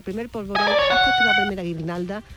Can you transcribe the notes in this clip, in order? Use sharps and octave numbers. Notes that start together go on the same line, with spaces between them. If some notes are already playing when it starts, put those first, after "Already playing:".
G#5
D5
C#5
F#5